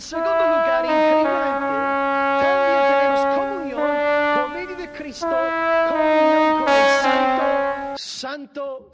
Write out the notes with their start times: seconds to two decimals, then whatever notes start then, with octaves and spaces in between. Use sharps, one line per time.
0.15 E4
0.88 D#4
1.24 C#4
1.60 C#4
3.77 D4
5.22 E4
5.94 D#4
6.67 C#4
7.04 C4
7.40 C#4